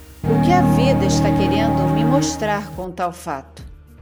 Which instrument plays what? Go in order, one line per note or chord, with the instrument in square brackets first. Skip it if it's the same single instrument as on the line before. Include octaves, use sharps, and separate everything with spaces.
[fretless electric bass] D#1 B3 [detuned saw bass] D#3 [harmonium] C#4